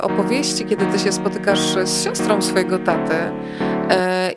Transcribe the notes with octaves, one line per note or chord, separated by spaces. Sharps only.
D#3 F#3 A#3 D#4
D#3 F#3 A#3 D#4
D#3 F#3 A#3 D#4
D#3 F#3 A#3 D#4
D3 F#3 A3 C4 E4
D3 F#3 A3 C4 E4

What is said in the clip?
opowieści, kiedy ty się spotykasz z siostrą swojego taty e,